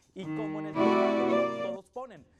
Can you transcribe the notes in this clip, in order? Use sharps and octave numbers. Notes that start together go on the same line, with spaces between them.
D#3
C3 A3 E4 F#4 D5
A#3 D5